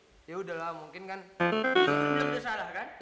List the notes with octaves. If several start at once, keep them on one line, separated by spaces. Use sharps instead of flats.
F3
A3
C4
F#4
D3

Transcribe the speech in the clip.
ya udahlah mungkin kan Dia pun bilang dia salah kan?